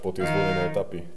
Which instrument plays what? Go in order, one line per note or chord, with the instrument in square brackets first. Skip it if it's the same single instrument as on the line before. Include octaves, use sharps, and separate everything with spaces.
[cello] D#3 D#4 [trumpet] F5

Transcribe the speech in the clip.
po tie zvolnené etapy.